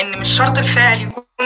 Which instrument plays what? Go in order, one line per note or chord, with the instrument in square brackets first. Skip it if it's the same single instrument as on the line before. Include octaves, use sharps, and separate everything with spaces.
[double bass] A#1